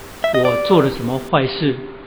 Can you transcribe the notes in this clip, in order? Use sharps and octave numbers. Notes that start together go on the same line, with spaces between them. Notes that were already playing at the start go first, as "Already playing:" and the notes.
E5
D#5
D5